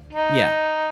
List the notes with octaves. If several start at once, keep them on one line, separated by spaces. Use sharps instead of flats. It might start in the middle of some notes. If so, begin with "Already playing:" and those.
D#4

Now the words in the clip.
Yeah.